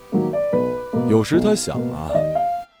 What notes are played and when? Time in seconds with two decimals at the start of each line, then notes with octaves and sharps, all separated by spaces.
0.12 D#3 F#3 A#3
0.33 D5
0.53 B1 B4
0.93 B2 A#3
1.33 B1
1.74 B2 A#3
2.09 D5
2.14 D#2 D#5
2.35 F5